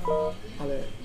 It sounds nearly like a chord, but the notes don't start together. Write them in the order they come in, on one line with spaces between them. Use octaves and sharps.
B5 A#4 D#5